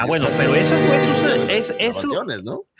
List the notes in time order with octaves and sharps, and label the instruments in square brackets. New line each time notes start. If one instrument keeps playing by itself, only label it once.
[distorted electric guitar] C3 A#3 [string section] D#3 [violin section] G4 [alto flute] B4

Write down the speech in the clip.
Ah, bueno, pero eso fue su, es, eso, ¿no?